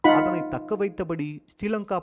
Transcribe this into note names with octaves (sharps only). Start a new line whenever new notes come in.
D#4 F4 F#5 B5